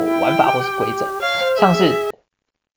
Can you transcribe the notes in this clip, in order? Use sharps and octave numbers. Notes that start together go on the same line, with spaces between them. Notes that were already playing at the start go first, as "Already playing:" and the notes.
Already playing: E4
G5
G4
C#5 F5
C5
G#4 E5
G4
G#4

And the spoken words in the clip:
玩法或是规则，像是